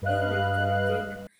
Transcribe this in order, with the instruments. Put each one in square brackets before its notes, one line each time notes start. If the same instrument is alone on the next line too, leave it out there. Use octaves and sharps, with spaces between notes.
[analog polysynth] G2 B4 D#5 F5 F#6